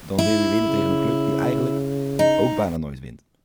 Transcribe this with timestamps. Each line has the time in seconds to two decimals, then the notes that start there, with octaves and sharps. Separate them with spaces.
0.19 E4
0.68 C#3
2.19 D#4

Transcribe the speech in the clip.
Dan wil je winnen tegen een club die eigenlijk ook bijna nooit wint.